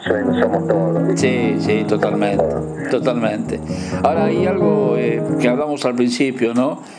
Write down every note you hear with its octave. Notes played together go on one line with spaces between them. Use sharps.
F#2 C#4
C#4
B3
F#2
A#3
E3
E3
E3 C#4
G#2
B3
E3 C#4
G#2
D#3
G#4
D#3 A#4
B4
D#2 A#4
G#4
D#3 A#4
D#3 C#4
D#3
D#3
D#2
F#2
F#2
C#3 G#3
A#3
F#2 G#3
D#3 G#3
D#3
D#3
D#4
D#3 C#4
B3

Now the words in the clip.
somos todos. Sí, sí, totalmente, totalmente. Ahora hay algo eh, que hablamos al principio, ¿no?